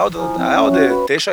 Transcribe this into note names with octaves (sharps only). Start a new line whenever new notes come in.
F3 E4 G#5 A#5
C4
C#4 C#5 E5
F#4
B4 B5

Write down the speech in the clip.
עוד, עוד אה, תשע